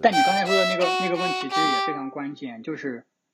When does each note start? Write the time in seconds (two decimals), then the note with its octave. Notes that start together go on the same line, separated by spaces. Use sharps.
0.13 G5
0.48 E5
0.83 F#4
1.17 F#4
1.52 G4